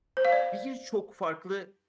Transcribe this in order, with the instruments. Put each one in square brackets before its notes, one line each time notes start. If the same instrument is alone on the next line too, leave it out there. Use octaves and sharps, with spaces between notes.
[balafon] C5
F5
D5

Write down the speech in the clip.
birçok farklı